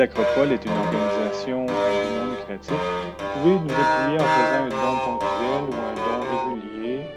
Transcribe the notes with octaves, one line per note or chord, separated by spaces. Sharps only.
A#2
F2
G2
F2
G2
G2
F2
G2
C3 D#3
C3 D#3
C3
G2
G2
A2
C3